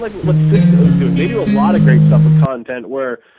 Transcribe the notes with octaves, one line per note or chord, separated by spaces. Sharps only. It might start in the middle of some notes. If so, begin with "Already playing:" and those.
D#3
F3
C#3
C#4
G#3
D#3
D#3